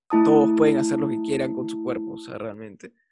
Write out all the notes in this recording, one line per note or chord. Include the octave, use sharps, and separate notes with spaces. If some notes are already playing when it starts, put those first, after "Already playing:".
A3 E4 A5 D#6